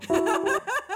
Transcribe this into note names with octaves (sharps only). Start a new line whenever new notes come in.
E4 F#4
G4